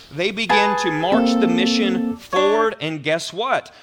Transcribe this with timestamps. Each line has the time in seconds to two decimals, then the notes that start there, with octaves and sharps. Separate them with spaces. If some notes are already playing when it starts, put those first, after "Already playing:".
0.49 G#4 B4 A5
1.12 A#3 C4 A4
2.33 D4 C#5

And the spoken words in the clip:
They begin to march the mission forward, and guess what?